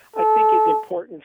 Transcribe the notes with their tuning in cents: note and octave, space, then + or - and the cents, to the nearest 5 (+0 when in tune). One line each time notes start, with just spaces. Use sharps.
A4 -25